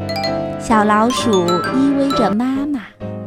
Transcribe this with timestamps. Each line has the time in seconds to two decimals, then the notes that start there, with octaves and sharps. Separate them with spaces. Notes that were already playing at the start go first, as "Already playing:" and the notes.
Already playing: D3 C4 E4
0.09 E5
0.16 G5
0.24 D3 C4 E4 E5
0.71 A2 G3 D4
1.10 C6
1.17 A2 G3 D4 D6
1.33 D6
1.48 E6
1.63 G2 E3 G3 D4 G6
2.10 E3 G3 D4 E6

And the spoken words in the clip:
小老鼠依偎着妈妈，